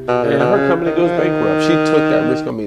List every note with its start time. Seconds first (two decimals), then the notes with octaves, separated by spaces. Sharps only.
0.08 B2
0.24 A#2
0.39 B2
0.55 C#3
0.86 D#3
1.02 F3
1.18 D#3